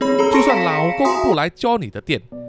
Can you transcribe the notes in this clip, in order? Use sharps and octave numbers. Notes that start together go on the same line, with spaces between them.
C4 G#4 C#5 B5
G#4 A4 A#5 E6
A5 C6 C#6 A#6 C#7 D7
F5 A#6 B6 C#7 E7
F#4 E5 G#5 A#5 C6 D#6